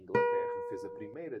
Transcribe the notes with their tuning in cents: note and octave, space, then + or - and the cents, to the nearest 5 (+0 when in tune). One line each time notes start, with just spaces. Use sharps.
B4 -45